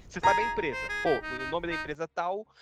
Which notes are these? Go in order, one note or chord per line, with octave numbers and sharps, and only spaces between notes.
G#4 A#5
G#4
C5
G#4
G4
D#4
D#4
D#4